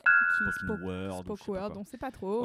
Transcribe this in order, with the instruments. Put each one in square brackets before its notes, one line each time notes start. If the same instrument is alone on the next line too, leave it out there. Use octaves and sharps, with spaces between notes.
[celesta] F6 F#6 G#6 E7